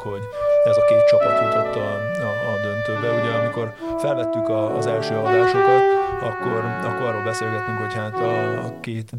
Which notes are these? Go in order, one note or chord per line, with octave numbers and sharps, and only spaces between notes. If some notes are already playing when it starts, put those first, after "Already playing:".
Already playing: B4
D5
B2 A3 C#4 E5
D5
C#3 G3 D4
E4
D3 A3 C#4 F#4
G4
F#4
G4
F#4
A2 F#3 C#4
C#3 E3 B3 F#4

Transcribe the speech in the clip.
hogy ez a két csapat jutott a, a, a döntőbe. Ugye amikor felvettük a, az első adásokat, akkor, akkor arról beszélgettünk, hogy hát a két